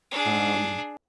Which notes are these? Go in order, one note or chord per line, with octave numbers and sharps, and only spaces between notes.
D4 G#4